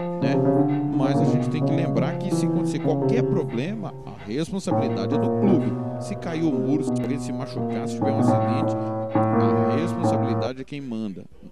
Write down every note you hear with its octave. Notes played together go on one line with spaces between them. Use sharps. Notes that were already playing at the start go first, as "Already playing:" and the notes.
Already playing: F3
C#3
C3
C#3
D3
D3
C#3
A#2
B2
C#3
F3
E3
C#3
C3
A2
A#2
A#2
C3
B2
C3
B2
A#2
A2
B2
A2
A2
A2
A#2
A2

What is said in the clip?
né? Mas a gente tem que lembrar que se acontecer qualquer problema, a responsabilidade é do clube. Se cair o muro, se alguém se machucar, se tiver um acidente, a responsabilidade é quem manda